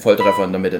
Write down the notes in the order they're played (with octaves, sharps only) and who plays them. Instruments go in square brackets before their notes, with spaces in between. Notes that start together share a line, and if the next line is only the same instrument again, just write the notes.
[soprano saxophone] B5